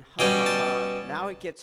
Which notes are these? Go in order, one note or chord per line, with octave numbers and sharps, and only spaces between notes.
B2 G3 C#4 G5
A5